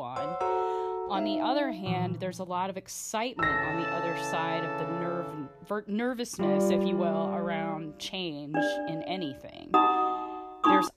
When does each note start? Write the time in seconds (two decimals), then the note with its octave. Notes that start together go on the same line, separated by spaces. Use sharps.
0.16 C5 C#5 F#5 C6 E6
0.41 F#4 A4 C5 F#5 A#5 E6
1.15 D#4 E5 F5
1.86 A#2 E3 F3
3.39 C#3 E3 A4 A5 E6 A#6
6.39 G3 F4 D5
8.54 D4 D5
9.74 D#4 F#4 D#5 F#5 A#5 D#6
10.64 D4 D#4 F4 C#6 D#6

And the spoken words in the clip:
on. On the other hand, there's a lot of excitement on the other side of the nerve nervousness, if you will, around change in anything. There's